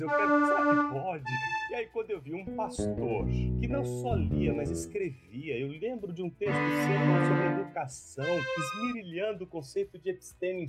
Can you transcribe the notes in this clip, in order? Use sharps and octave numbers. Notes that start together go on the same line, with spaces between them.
D4
A5
B3
G#2
A#2
B1
B2
F1
D2
A#2
E2
D3 B3
F3
C5
D#6